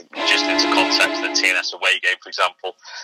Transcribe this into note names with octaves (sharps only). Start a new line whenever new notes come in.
D4 E4 F4 G#4 E5